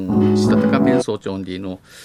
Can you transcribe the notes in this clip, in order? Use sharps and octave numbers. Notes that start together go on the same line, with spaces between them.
G#2 G#3 D4 F#4
A2 E3 G#3 C#4
F#3 B3 E4